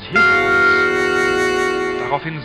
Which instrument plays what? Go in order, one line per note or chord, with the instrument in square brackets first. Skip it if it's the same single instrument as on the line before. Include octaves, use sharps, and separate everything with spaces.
[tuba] E2 [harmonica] F#4 [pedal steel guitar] F5